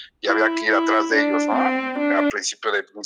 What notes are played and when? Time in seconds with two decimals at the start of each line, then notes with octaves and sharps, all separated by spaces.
0.26 E4
0.70 E4
1.13 D4
1.55 C4
1.98 D4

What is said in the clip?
y había que ir atrás de ellos, ¿no? Al principio de